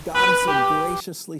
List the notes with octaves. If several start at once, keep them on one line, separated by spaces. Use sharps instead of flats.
B4
G4